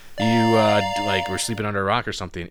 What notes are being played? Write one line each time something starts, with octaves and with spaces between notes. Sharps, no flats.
D5 F5 A#5